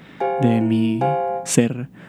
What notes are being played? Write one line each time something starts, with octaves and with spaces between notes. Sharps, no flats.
G4 C5 F5 G#5
E4
G4 C5 F5 G#5